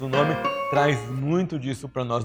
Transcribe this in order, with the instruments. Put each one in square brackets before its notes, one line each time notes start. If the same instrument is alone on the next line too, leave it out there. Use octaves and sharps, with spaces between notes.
[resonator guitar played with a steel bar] A#2 G3 A#3 C5
C#5
G#4